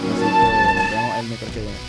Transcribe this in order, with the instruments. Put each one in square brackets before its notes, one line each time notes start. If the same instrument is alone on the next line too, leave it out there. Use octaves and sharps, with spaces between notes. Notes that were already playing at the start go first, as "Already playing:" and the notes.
Already playing: [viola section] D#3 F#3 A#3 C#4
A5